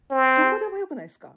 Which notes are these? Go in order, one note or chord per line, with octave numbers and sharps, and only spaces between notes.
C4